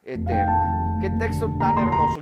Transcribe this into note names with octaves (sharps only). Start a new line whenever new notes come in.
F1
F5
D#3 G5
F1 A5
F1
F1
F1
D#2
D3
D3
D#2 A#5
D#2 C6
A#5